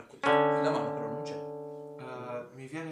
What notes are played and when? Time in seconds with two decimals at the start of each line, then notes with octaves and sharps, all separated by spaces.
0.24 D3 C#4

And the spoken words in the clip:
a questo. Qui la mano però non c'è. Eh, mi viene